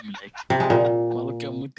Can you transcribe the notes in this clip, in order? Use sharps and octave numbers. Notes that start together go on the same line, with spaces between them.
C3
G#3
A#2